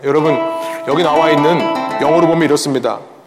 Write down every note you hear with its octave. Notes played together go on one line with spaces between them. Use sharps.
D4
E4
C4
D4
E4
D4
E4
C4
A3
E4